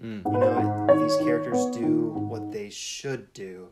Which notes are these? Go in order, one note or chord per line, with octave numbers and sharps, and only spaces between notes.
G#2
B4
C5
G#2
D#3 C#5
D#3
B3
D#3
G#2